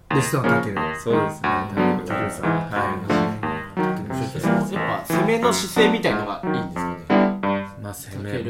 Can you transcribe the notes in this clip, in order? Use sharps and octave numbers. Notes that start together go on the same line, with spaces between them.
D#2
C#3 F3 A#3 C#4
D#2
D#3 G#3
D2
D3 F#3 B3
G#1
G#2 E3
D2
D3 F3 A3
D#2
D#3 F#3
C3
E3 G3 A#3
A1
A2 E3
F#2
D3 F#3 B3 D4
G#2
D#3 F#3
F2
D3 G3 B3 E4
G2